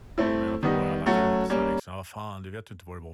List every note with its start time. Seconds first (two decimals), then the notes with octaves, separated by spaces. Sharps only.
0.18 A3 C4 E4
0.63 D#3 G3 B3 D#4
1.06 F#3 A3 C#4 F#4
1.50 G3 A#3 C#4